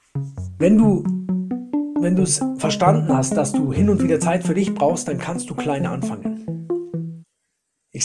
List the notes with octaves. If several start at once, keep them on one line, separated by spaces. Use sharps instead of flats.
C#3
F#2
D4
D3
F#3
F#3
B3
D4
D4
D3
C4
G#3
D#3
C4
G#3
C4
F#2
C4
F3
F3
G#3
B3
F3
B3
B3
F3
A3
A3
E3
F4
E3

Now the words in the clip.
Wenn du wenn du es verstanden hast, dass du hin und wieder Zeit für dich brauchst, dann kannst du klein anfangen. Ich